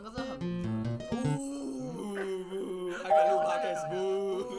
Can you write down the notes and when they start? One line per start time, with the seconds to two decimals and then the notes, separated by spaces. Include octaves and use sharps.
0.18 C4
0.41 F3
0.64 A2
0.85 A#2
1.00 D#5
1.12 A#3
1.25 D3
3.10 D#5 G5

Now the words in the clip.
个真的很真的还好。呜，还敢录 podcast 不？